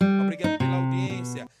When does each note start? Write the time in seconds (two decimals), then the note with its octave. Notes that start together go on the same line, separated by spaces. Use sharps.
0.01 G3
0.44 D#4
0.60 C3
1.10 B2